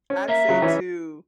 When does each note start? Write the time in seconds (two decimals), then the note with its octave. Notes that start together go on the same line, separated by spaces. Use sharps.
0.10 C#4
0.28 A#3 E5
0.49 C#3 F#3
0.62 E3 C#4